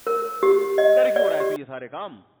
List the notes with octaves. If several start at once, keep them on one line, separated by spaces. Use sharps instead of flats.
A#4
G4
D#5
D5
G4